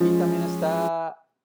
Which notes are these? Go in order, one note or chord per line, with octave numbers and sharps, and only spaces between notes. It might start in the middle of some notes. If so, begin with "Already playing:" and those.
Already playing: F3 G#3 C#4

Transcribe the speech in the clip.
Y también está